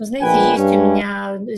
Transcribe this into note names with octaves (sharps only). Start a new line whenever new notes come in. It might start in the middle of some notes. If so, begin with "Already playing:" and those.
A#1 F3 G#3 B4 G5 G#5
G2 C#4